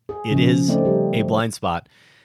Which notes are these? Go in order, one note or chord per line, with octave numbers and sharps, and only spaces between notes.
G#4
C#3 F3
A3 C4 D#4 D5
G3